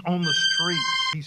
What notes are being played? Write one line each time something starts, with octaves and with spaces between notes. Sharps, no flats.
G6
C6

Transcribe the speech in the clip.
on the streets. He's